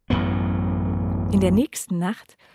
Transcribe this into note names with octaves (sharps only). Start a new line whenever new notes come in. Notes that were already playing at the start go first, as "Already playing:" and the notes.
A1 F#2 A2 B3